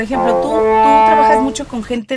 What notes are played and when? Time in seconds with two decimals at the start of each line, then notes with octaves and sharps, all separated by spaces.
0.13 F2
0.48 A3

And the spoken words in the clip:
ejemplo, tú, tú trabajas mucho con gente